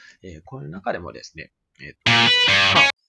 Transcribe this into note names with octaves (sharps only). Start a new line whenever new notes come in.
A#2
B4
G2
C#4